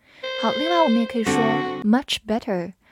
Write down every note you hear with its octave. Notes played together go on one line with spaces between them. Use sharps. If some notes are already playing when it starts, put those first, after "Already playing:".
C5
D3 C4 D4 F#4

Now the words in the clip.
好，另外我们也可以说 much better